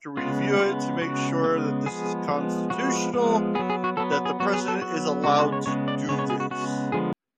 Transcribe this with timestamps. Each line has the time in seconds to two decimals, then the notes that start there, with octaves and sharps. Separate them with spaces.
0.17 C#3 G#3 B3 F4
0.59 C#3 G#3 B3 F4
1.02 C#3 G#3 B3 F#4
1.44 C#3 G#3 B3
1.86 F3 G#3 B3 G#4
2.28 F3 G#3 B3
2.70 F3 G#3 B3 F#4
3.14 F3 G#3 B3
3.55 B3 G#4
3.59 F#3
3.70 G#4
3.84 F#4
3.97 F#3 B3 A4
4.12 B4
4.25 G#4
4.40 F#3 B3 F#4
4.53 G#4
4.68 A4
4.82 F#3 B3 F#4
5.24 C#3 G#3 B3 F#4
5.39 F#4
5.52 C#5
5.66 C#3 G#3 B3 C#5
5.88 D5
6.08 C#3 G#3 B3 C#5
6.19 C#5
6.30 G#4
6.40 F#4
6.51 C#3 G#3 B3 F#4
6.92 D3 F3 G#3 B3 G#4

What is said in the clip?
to review it to make sure that this is constitutional, that the president is allowed to do this.